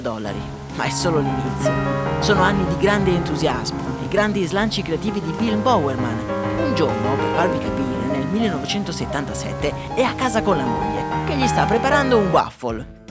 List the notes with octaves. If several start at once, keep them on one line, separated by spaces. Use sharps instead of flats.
C#2
G#3
C#2
C#3
C#2 A#5
C#2 G#5
G#3
G5
C#2
G3
C#3
D#5
G3
C#5
C#3
D#2 A#4
D#2
C#3 G#4
D#2
C#3 C#5
C#3 G4
C#2
G#4
F3
C#3
C#3
C#2
C#2
C3 A#4
C3
C3
C3
C#2
C#2
C#2
F3
G3 G#4
G3 A#4
G#2
C5
G#2
G#2 C5
G#2
G#2
G#2
G3 C#5
G#2
G#2 C5
G3
G3 G#4
G#2 G#4
G#2 A#4
G#2 C5
F2
G3
F2
G3
F2 D#5
F2
C3 F5
C3
C#3 G5
G3
C#2
D#5
G3
C#2 C#5
C#2
C#5
C#2
A#5
C#2
D#3 G#5
G#2
G#2 G5
D#3
G3 G#5
D#3 A#5
D#3 G#5
D#3 A#5
D#2 A#5
D#2
D#2 G#5
G3 G5
D#2 G5
D#2
D#5
G3
C#5